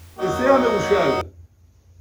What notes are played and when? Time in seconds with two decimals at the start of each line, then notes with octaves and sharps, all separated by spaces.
0.18 F#3 A#3 D#4 F#4